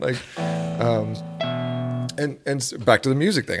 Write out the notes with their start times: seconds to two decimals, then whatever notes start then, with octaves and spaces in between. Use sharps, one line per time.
0.37 E2 A2 E3
1.41 B2 E5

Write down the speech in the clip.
Like, um, and and back to the music thing.